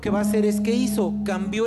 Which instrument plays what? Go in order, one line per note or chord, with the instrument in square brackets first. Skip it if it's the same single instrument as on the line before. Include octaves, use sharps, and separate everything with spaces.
[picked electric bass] G#3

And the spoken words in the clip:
que va a hacer es, ¿qué hizo? Cambió